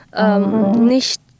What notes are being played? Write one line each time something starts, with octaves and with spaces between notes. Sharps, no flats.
G3
A3
G3
A#3